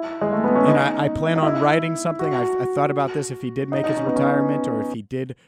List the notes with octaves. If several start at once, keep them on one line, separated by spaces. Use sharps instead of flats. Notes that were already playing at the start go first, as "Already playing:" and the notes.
Already playing: E4
G#3
A3
B3
C#4
D#4
D#4
E4
F#4
D#4
D#4
C#4
B3
C#4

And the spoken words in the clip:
And I, I plan on writing something. I've I thought about this if he did make his retirement or if he did